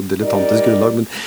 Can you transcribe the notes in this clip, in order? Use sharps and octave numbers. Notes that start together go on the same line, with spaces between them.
G3 D#4 A#4 D5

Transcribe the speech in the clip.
dilettantisk grunnlag. Men